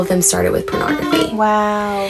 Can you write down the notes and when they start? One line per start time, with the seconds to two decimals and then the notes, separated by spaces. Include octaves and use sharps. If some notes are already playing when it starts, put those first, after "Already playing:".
Already playing: G4
0.72 F4
0.88 D4
1.02 F4
1.12 D#4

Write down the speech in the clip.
of them started with pornography. Wow.